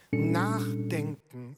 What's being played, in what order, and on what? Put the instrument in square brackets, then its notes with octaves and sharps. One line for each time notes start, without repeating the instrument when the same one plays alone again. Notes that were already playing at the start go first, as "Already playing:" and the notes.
[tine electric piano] A#2 G3 C#4 D4 A4 C#7